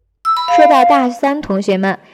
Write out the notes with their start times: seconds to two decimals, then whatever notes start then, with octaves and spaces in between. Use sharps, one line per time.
0.25 E6
0.37 B5
0.48 F5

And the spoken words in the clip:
说到大三同学们，